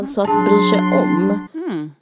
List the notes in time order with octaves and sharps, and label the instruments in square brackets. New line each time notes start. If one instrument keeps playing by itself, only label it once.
[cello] F#3 [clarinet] D4 [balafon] G#4 A5 [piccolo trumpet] C6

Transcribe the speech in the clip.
alltså att bry sig om. Mm.